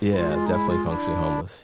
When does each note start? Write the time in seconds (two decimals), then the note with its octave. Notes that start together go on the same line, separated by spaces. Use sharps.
0.12 E4
0.17 G#3 F4
0.30 F#4
0.35 F4
0.46 D#4
0.52 E4
0.70 F4
0.88 D4 E4